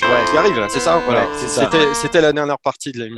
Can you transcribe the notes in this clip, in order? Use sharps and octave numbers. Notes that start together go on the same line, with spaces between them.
F2 E4 C5
B3
D3
A#3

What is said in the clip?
qui arrive, c'est ça, voilà. C'était la dernière partie de l'émission.